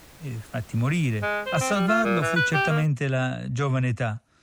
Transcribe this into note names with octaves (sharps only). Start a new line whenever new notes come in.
G#3
C5
C4
G3
F4
A#2
E3
B4
G4
A#3